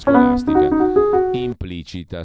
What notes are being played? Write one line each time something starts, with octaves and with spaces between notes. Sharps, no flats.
C#4
B3
D#4
F#4
D#4
F#4
G#4
F#4